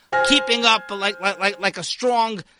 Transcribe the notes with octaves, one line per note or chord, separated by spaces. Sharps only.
C5 G#5 F6 A#6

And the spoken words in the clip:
keeping up like like like like a strong